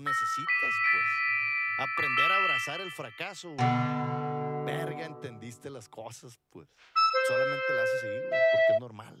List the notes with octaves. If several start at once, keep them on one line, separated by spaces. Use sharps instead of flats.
E6 A#6
D6 B6 D#7
A6 B6 D7
D6 A6 B6
E6 B6 E7 G7
B2 D3
E6
C5
E5